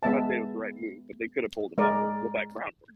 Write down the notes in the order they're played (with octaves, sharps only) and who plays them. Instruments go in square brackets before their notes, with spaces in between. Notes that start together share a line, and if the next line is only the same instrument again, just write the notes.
[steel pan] G#3 B3 E5 A5
G#3 A#4 D5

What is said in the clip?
I'm not saying it was the right move, but they could have pulled it off with, with that groundwork.